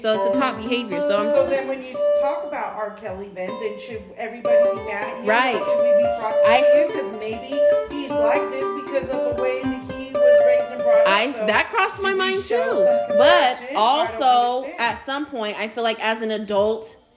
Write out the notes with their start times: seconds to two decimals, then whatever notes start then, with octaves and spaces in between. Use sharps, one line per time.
0.14 G3
0.33 C4
0.40 A3
0.66 C4
0.92 D4
1.17 D4
1.36 F4
1.48 F4
1.56 G4
1.94 D5
3.48 C5
4.45 D5
4.51 C5
4.64 G4
4.76 A4
5.02 C5
5.27 C5
5.54 C5
5.61 D5
5.68 C5
5.79 D5
6.04 F5
6.21 F5
6.30 D5
6.56 D5
6.75 F4
6.89 A4
6.94 G4
7.13 F5
7.33 F5
7.52 D5
7.72 A4
7.90 F4
8.10 D4
8.35 G4
8.61 G4
8.86 F4
9.12 D4
9.38 G4
9.63 C4
9.89 C5
10.15 D5
10.34 D5
10.40 F5
10.59 F5
10.79 D5
10.98 F5
12.71 D5
12.91 F5
13.10 D5
13.29 C5